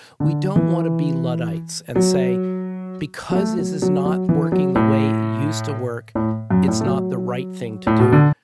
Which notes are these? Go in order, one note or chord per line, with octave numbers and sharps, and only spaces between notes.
D3
E3
F#3
F#3
A3
F#3
F#3
F#3
E3
F#3
A2
A2
F#2
A2
A3
F#3
A2
B2
D3